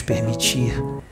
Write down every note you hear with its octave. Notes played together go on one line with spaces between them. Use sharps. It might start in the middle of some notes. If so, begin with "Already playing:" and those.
E3 C#5
E3
G#3
C#3
C#3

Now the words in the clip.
permitir